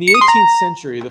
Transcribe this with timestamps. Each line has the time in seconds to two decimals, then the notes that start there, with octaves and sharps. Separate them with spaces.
0.08 C#7
0.14 D#6
0.21 C6
0.28 A#5